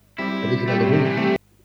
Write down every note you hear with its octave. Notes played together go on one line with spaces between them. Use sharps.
G3 C4 E4 G4
G3 A3 C4 G4
A2
C3
E3
G3 A3 C4 G4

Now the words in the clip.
Perdí final del mundo.